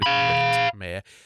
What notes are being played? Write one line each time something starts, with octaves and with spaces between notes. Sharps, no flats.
F5 B5